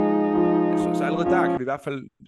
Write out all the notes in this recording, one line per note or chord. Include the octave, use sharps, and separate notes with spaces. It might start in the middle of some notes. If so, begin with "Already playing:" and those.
Already playing: F3 G#3 D#4
F3
F3
F3 C#4